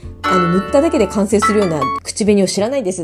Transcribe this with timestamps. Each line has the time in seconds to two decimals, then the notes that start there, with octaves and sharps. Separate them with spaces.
0.24 D4 F#4 A4 E6
1.42 A3 C#4 E6
1.62 D6
1.81 C#6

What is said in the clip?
あの塗っただけで完成するような口紅を知らないです。